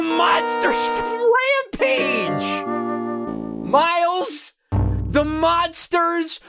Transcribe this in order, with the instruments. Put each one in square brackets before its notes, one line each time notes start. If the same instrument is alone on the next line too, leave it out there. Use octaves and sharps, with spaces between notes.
[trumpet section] B3 D#4 A#4
[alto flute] C4 [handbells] D4 D#5
[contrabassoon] C2 [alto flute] D4 [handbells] F#4 C5 D#5
[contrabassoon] G2 [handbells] G4 F5
[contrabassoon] A#2
A1
[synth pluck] B1 G2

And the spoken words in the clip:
monsters from Rampage. Miles, the monsters